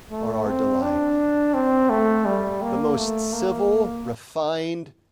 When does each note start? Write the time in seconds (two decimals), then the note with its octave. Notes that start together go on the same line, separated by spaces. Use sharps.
0.11 A3
0.47 C4
0.82 D4
1.54 C4
1.90 A3
2.25 G3
2.62 A#3
2.98 A3
3.33 A#3